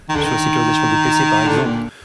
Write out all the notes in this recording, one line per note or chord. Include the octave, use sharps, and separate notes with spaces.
D#3
D3
D#3
D3
A#2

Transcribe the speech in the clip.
sur la sécurisation des PC, par exemple,